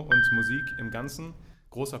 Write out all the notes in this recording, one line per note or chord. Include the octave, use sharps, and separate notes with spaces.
G6